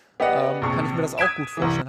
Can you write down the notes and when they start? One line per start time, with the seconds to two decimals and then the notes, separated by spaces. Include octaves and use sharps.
0.20 B3 G4 D5 D#5 F#5
0.62 A#1 C3 G#4 C#6
1.18 D#6 G#6 B6 D7 E7
1.57 C2 E3